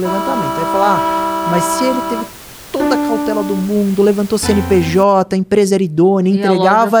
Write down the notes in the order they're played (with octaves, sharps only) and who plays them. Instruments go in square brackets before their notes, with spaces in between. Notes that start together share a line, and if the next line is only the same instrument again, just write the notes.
[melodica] G3 E4
[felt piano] D4
[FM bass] F2 [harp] B3 [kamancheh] C4 G5 [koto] A4 B4 F#5